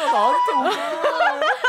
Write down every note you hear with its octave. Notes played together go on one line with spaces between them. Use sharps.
A#5
G#5
B5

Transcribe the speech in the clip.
나한테 오늘